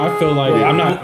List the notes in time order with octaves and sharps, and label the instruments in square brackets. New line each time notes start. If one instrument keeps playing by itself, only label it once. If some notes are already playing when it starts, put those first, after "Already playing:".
Already playing: [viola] G#4
G#4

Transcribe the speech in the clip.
I feel like Well, I'm not.